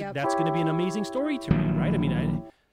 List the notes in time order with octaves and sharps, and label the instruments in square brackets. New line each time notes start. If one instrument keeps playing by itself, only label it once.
[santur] E4 G4 C#5
[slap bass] A#1 D#3 F#3